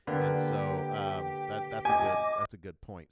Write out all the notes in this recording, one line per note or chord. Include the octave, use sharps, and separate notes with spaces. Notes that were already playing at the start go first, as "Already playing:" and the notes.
D3 A#3 B3 G4
D#5 G#5 D6